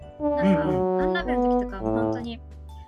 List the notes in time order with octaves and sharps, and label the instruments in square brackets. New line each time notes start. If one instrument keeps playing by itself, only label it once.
[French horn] D4
F#3
B3
A2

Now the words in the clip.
なんか、うんうんアンラベルの時とかも本当に